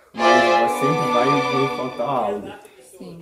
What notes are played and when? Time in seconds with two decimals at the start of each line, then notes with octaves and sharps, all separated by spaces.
0.17 F4 G#4 C5 D5 E5
0.65 B3 D4 D6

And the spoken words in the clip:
mas vai, sempre vai, vai faltar algo. E sim.